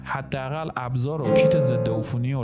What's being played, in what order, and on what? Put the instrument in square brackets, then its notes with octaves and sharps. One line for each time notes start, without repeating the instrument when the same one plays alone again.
[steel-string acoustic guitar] D#3 F3 A3 C#4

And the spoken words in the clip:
حداقل ابزار و کیت ضد عفونی و